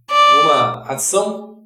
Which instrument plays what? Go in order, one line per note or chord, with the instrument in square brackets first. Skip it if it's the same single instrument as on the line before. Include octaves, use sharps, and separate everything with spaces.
[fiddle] D5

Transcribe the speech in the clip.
Uma adição?